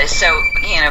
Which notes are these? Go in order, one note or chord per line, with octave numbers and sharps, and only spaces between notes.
D7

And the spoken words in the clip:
so, you know,